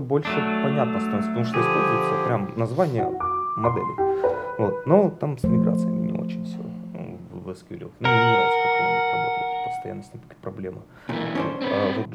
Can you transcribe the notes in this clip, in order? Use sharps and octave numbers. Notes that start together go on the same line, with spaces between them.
F#3 A3 D4
D3 F3 G4 G#4
F#4
D6
C6
G4
B4
F3 A3 C5
A#4 F#5
B1 A#2 E3
C#4 D4 C5
C4 B4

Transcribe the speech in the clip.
больше понятно становится, потому что используются прям названия моделей. Вот. Но там с миграциями не очень все в SQL. Ну, мне не нравится, как Lambic работает. Постоянно с ним проблемы. Вот. А вот